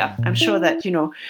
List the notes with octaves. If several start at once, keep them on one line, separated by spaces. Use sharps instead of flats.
A#2
E4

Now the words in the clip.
Yeah. i'm sure that you know